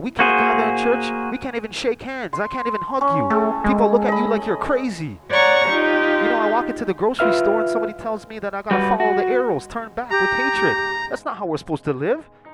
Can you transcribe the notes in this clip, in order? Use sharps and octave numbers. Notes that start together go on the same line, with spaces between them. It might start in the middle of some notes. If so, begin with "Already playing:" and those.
A#3 F#4 G#4 C5
C6
C#4
A3 G#4 A4 G5
G#3
D#5 B5
C#5 D5 F#5 A#5 C#6
D#4 F4 G4
F4 B4 E5 F6
G3 F#4 B4
F#4
G4 A#5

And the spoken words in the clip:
We can't gather in church. We can't even shake hands. I can't even hug you. People look at you like you're crazy. You know, I walk into the grocery store and somebody tells me that I got to follow the arrows, turn back with hatred. That's not how we're supposed to live.